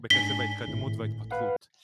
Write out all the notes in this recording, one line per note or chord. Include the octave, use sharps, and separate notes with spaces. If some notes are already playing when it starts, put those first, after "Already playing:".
G#2 D4 G#5 B6 G7
G#1 A2
B4 F5 F#5